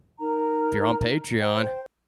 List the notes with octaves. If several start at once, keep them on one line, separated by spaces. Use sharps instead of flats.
D#4 A#4 A#5
C5 G5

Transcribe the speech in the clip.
if you're on Patreon,